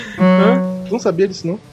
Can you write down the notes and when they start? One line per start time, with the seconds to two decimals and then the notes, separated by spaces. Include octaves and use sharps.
0.19 F#3